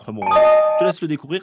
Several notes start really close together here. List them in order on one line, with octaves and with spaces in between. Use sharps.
G#5 A5 D#6 D#5